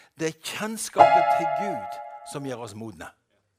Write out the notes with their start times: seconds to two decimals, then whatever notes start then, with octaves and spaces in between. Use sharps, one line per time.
0.98 D5 E5 F5 G#5